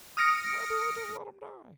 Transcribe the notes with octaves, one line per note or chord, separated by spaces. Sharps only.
D#6 F6 A#6 C#7 D7